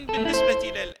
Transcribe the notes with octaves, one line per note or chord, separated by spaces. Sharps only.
A4
A3
E4
C5